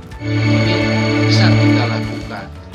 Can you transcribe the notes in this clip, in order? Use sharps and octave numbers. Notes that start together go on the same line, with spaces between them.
A2 D4 C#7